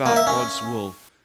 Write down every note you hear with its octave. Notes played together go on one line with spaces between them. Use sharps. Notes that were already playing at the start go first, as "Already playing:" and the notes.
A#3
E5
C#4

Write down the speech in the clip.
out God's will